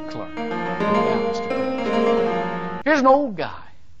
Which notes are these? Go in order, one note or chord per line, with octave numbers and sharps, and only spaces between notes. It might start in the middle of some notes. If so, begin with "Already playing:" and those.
Already playing: D#4
A#3
F3
F#3
G#3
A#3
C4
A#3
G#3
A#3
A#3
F#3
F3